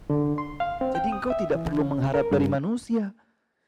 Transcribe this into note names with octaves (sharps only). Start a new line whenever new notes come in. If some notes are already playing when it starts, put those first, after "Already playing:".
D3
C6
F5
C4
G5
D#6
E5
E3
C#4
A#4
G2